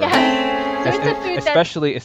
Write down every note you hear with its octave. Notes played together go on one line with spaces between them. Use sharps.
A3 C4 C#4 G#4